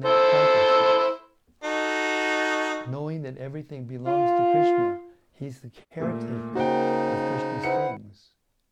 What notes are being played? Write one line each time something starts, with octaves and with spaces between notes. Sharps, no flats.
E4 A4 C5
D#4 F#4 A4
F4
A#2 A3 A#3
C#3 A#3 D#4 F#4 C5 G5
E4 B4 C5 F#5 C#7